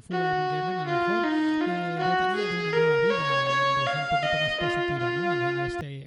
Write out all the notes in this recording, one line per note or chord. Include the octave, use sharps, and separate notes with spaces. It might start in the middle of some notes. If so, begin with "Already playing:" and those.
F#4
F4
D#4
F4
F#4
G#4
A#4
C#5
C#5
F5
D#5
F4
F4